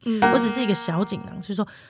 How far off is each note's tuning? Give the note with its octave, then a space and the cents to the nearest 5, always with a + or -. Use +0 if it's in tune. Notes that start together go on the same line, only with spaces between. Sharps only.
A#3 +0 F#5 +40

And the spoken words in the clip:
嗯我只是一个小锦囊，就是说